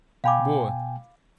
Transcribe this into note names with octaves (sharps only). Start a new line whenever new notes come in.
B2 F5 G5 G#5 B5 D6